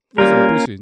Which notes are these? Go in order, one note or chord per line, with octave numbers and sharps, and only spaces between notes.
G3 A#3 C#4 F4 A#4